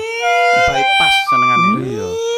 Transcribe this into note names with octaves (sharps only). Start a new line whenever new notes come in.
F5
G5
D6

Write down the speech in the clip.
Bypass senengannya. Iya.